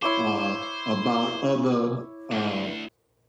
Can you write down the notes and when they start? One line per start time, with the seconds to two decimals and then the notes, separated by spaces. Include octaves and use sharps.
0.02 E4 C5 C#5 D6
2.32 D2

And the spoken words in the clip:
uh, about other uh,